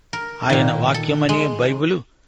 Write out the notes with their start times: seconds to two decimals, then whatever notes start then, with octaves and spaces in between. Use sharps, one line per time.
0.13 A#4
0.49 A#2 D#3
0.94 A4
1.29 G#3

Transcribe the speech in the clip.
ఆయన వాక్యమనే బైబిలు